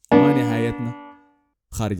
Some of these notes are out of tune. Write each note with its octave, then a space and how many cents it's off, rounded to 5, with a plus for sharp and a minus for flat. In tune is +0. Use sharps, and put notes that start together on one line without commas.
B3 -45 D4 -25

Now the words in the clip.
وما نهايتنا خارج